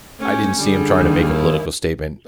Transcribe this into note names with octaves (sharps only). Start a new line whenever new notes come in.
A3 C#4 G4
D3 G3 G#4
D#2
E4 A#4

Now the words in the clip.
I didn't see him trying to make a political statement.